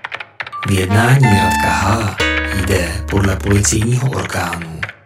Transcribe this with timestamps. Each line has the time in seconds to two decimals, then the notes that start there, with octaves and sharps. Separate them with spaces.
0.52 D6
0.90 A#3
1.23 D2 A3 A5
2.20 D2 D#4 B4 C#5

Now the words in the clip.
V jednání Radka H. jde podle policejního orgánu